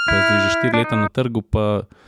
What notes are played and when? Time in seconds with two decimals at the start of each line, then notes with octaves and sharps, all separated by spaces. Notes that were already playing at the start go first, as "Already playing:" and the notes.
Already playing: F6
0.08 E4
0.74 D4
0.84 D#4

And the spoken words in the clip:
Pa zdaj že štiri leta na trgu, pa